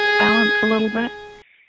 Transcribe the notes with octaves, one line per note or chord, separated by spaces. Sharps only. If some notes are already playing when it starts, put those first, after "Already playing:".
Already playing: G#4